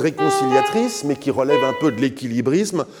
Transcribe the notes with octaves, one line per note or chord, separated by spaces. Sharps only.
G4
G#4
B4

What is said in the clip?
réconciliatrice, mais qui relève un peu de l'équilibrisme,